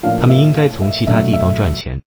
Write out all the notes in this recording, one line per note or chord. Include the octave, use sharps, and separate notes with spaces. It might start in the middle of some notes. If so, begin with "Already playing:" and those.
A2 F3 A#3 D4 F5
E5
F5
E5
B2 F#3 A3 D4 E5
E5